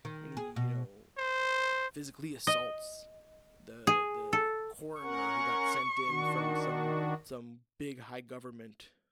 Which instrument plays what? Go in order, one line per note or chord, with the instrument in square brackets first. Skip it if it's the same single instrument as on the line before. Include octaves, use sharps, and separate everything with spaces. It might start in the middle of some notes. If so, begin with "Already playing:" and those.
[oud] D#3
G#4
B2
[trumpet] C5
[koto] D#5
G#4
A4
[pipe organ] C#4 A#4 F#5 [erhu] C#6
[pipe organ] D#3 D4 F#4